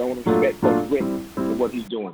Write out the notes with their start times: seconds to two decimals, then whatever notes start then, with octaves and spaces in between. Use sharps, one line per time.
0.26 A#2 F#3 A3 D4 F4
0.62 A#2 F#3 A3 D4 F4
1.00 G3 C4 E4
1.37 G3 C4 E4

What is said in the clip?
I want to respect Coach Richt and what he's doing.